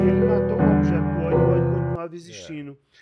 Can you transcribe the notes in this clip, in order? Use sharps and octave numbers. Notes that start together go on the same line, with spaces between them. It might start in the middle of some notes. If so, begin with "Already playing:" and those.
Already playing: E2 B2 G3
B4
E2 D3 G3
E2 C3 F3 B4